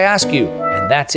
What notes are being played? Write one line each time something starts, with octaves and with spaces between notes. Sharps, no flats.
D#3 B3 D4
E5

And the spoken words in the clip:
ask you, and that's